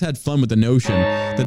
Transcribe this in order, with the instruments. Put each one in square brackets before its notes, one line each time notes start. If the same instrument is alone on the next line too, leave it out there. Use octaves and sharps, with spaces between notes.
[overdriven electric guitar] G#2 [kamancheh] D#4 A5 [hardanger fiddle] C#5